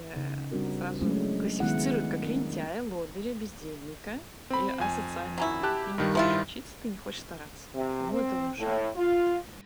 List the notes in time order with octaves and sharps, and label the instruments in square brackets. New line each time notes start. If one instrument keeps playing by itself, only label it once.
[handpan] C#3 D#4
G3 C4 D4 F#4 A#4
F#3 G#3 A3 C#4 D4 E4
D#3 G#3 B3 D#4 E4 F#5
D4 A#4
[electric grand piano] C4 B5
F2 G#5
[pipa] F#3 C#4 E4
[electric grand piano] G4 A5 F#6
G2 D#3 G3
[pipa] F3 E4 F4
[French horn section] C3
C4
A2
F4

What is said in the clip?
сразу классифицируют как лентяя, лодыря, бездельника, и асоциальный элемент. Ты не хочешь учиться, ты не хочешь стараться. Ему это внушают.